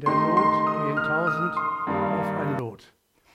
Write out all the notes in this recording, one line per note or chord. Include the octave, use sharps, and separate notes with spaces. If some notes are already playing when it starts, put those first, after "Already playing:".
D#3 A3 D#4 G4 C6
C6
D#6
F6
D#6
C6
G2 D#3 G3 A#3